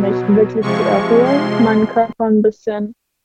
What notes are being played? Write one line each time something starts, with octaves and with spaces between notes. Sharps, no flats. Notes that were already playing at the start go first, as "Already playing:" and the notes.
Already playing: B2 F#3
C3 F3 G#3 C#6
C6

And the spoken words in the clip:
mich wirklich zu erholen, meinen Körper ein bisschen